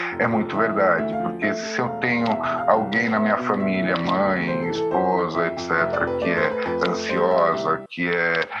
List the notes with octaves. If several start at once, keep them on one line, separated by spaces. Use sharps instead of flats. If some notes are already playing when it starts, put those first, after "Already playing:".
Already playing: F3
F1
F2
E3 E5
A3
D2 E5
F5
F3
A3 E5
A3
E1 F5
E1
F5
E2 E5
E5
E1
F5
C2
B3
B3 E5
B2
D2 E5
E5
E3
D5
D2
D2
F1 C5
A4
E3
A4
F2 C5
E3
F2 E5
F2
F1 E5
D5
F2
B4
A3 D5
C5
A3
B4
F2 B4
A3
G3 C5
G3 E5
C2 E5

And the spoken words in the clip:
é muito verdade, porque se eu tenho alguém na minha família, mãe, esposa, etc., que é ansiosa, que é,